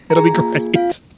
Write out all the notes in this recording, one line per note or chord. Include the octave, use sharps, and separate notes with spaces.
A#5
G#4 G#5
A#3 F4 G#4
C4 F4 F5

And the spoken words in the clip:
It'll be great.